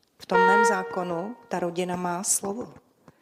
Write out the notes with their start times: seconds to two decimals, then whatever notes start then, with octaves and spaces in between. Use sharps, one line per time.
0.34 A#4